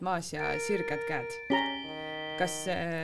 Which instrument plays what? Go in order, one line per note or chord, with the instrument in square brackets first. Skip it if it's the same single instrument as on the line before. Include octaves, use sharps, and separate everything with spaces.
[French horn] A#4 [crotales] A6 D7
[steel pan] C#4 G4 A#5 [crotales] B6 G7
[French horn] D#3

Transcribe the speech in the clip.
maas ja sirged käed. kas